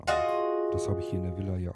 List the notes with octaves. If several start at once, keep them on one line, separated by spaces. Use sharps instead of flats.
F4 F#4 G#4 D#5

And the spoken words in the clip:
auf. Das habe ich hier in der Villa ja